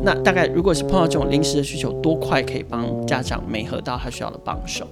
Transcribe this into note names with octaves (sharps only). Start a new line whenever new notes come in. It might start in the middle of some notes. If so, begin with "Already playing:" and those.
Already playing: C3
C#3
C3
A#2
F2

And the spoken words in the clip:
那大概如果是碰到这种临时的需求，多快可以帮家长没合到他需要的帮手？